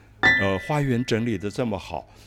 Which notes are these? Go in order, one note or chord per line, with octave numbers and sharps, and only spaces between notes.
A6 B6